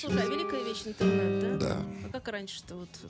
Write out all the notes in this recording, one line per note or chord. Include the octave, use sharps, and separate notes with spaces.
G#3 G4
G#2 G3 D#5
D#2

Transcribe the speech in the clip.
Слушай, а великая вещь интернет, да? Да. А как раньше-то вот?